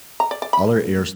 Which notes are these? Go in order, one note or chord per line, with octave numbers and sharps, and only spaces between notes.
A#5
D5
D5
B5